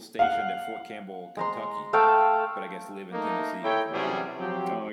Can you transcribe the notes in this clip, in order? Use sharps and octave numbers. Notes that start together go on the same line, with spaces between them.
F5 F#5
G#3 A#5 C6
A3 A4 F5 G5
A3 A#3 D#4
E4 A4 C#5 G5
C3 E3 F#3 G3 C#4 G#4
F3 F#3 C4 G4